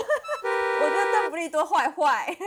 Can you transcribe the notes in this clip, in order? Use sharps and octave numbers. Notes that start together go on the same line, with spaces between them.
E6
G4 A#4 B4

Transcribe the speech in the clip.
我觉得邓布利多坏坏。